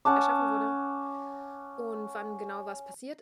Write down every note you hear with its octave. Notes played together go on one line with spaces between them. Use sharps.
C#4 F#5 A5 D6